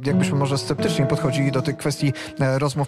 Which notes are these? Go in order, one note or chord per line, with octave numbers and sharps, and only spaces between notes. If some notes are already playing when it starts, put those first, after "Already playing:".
A2 C3 D#3 F#3
D#3 E3 A3
D#4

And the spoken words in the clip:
jakbyśmy może sceptycznie podchodzili do tych kwestii rozmów